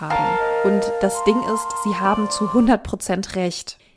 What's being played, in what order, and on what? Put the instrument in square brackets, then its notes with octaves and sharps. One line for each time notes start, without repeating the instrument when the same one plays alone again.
[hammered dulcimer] A#4 F5 A5
[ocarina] D#5
C6
[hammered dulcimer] D5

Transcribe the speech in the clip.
haben. Und das Ding ist, sie haben zu 100 Prozent recht.